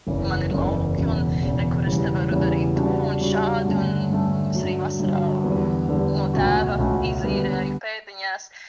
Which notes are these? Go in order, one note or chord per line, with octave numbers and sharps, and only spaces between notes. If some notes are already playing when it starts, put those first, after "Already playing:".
F#1 E2 C#3 E3
F#1 E2 C#3 E3
E1 E2 C#3
E1 E2 C#3
E2 C#3 E3 G3
E2 C#3 E3 G3
C#3 G3 D4 F#4
C#3 G3 D4 F#4
G2 D3 A3 C#4
G2 D3 A3 C#4
G2 D3 F#3
G2 D3 F#3
E2 D3 G3 B3
E2 D3 G3 B3
C#2 B2 A3 C#4 F#4
C#2 B2 A3 C#4 F#4
D3 G3 B3